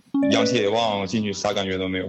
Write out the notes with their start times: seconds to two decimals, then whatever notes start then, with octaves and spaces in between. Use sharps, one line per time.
0.14 C#4
0.23 D5
0.31 D#5
0.39 B4